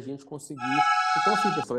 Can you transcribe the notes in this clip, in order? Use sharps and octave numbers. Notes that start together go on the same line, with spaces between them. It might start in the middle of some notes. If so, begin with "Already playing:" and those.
F#5 G#5 E6